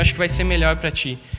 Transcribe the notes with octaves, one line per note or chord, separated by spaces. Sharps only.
C3
A#1